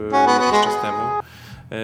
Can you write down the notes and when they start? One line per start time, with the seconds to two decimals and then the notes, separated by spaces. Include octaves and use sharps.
0.13 C#4 F#4
0.26 B3
0.39 B3
0.52 G#3
0.65 G#4